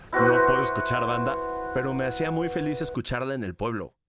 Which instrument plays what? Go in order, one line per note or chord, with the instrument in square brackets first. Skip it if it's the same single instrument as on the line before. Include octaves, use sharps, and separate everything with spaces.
[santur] E4 F#4 B4 C5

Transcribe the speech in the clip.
no puedo escuchar banda, pero me hacía muy feliz escucharla en el pueblo.